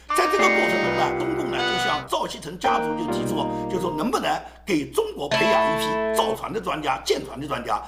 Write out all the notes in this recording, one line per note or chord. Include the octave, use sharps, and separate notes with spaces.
D#4 D6
A3 F4 G4 D5 C7 C#7
C2 B4
B3 F#5
A#3 D#4 A#4 G5 F#6
B2 G3 F4
A3 E4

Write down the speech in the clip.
在这个过程中呢，中共呢就向赵锡成家族就提出，就说能不能给中国培养一批造船的专家、舰船的专家？